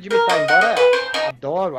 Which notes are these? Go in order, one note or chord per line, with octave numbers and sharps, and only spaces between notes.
A#4
D#5
F#5
D#5
B4
C5
D#4